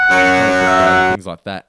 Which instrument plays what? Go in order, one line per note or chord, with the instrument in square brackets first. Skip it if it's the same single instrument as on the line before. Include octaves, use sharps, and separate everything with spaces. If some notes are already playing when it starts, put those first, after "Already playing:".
Already playing: [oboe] F#5
[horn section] F#2 F#3
[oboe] F#5
E5
F#5